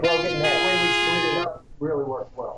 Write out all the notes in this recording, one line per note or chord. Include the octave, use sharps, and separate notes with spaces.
F4
G#4